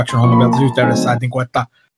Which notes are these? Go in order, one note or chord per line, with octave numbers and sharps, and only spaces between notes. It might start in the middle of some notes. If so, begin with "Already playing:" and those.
C6
A#2 F3 A#3 C#6
B5
A#5
A5
D3 F#3 A3 C4 D#4 G#5